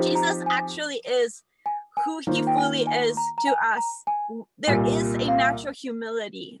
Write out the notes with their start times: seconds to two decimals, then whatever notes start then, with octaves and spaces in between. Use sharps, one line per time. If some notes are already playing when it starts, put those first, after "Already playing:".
Already playing: F3 C4 D#4 G4
0.15 A#5
0.46 G#5
1.66 G#5
1.97 G#5
2.27 D#3 A#3 F4 C5
2.47 G5
2.57 G#5
2.87 G#5
3.17 A#5
3.38 A#5
3.47 G#5
3.77 A#5
4.07 G#5
4.67 C2 A#2 G3 G#5
5.28 F5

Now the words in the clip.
jesus actually is who he fully is to us, there is a natural humility